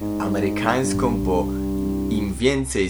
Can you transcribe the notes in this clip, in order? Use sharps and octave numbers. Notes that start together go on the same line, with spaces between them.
G#2
G2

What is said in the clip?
amerykańską, bo im więcej